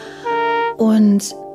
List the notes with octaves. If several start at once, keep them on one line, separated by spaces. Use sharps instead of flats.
A#4